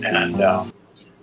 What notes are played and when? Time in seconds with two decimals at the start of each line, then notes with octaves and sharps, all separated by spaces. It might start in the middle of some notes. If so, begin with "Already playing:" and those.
Already playing: A#2 G#3 C#4 G#4
0.11 F2 F3
0.33 G2 G3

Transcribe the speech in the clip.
And um,